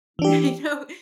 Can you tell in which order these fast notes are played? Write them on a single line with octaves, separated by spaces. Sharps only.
E3 D4 G4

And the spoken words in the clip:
you know